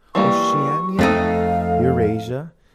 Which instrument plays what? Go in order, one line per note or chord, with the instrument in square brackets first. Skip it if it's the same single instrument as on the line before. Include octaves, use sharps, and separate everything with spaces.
[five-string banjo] E3 G3 A#3 [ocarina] C#6
[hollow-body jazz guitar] F2 A3 D#4 [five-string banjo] C4 [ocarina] F5